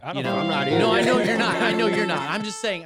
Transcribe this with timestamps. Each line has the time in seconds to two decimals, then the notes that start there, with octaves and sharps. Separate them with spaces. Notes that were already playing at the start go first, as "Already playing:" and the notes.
0.24 G3 E4 G4 C5 F5
0.70 F3 F#4 A#4
1.34 C#4 A4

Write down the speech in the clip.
I don't you know? fucking I'm not do either. No, I know you're not. I know you're not. I'm just saying.